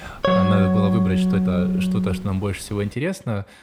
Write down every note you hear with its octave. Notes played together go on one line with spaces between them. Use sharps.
F#3 C#5